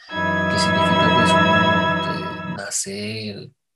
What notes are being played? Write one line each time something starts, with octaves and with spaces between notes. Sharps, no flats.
F#2 E3 D#4 B5 E6 G#6